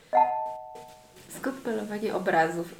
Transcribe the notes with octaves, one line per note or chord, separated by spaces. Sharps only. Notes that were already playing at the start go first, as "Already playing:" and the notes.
D#5 F#5 A5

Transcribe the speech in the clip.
skąd malowanie obrazów?